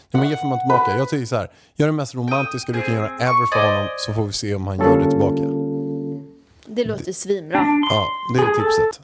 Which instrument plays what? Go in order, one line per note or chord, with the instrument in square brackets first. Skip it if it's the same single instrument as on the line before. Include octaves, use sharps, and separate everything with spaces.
[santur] F#5
B4
[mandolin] G5 D#6
C4 G#4 G#5
C#6
C5 D5 D#5 G#5
[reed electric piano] D3 G3 A#3 C#4 F4 A4
[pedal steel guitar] D4
C6
G#4
A4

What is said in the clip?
När man ger får man tillbaka. Jag tycker så här, gör det mest romantiska du kan göra ever för honom så får vi se om han gör det tillbaka. Det låter svinbra. Ja, det är tipset.